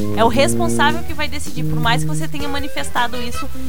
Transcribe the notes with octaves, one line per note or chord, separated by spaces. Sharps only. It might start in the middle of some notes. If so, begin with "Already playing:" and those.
Already playing: G#2
A#2
D#3
D#3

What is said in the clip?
É o responsável que vai decidir, por mais que você tenha manifestado isso